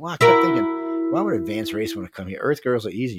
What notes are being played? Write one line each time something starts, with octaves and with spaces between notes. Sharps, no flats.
E4 F#4 A#4